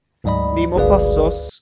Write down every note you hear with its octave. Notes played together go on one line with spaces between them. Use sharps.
D2 G#2 F#3 D5 D#5 B5
G1 C#2 G#4 B4 D5 F5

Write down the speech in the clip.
vi må passe oss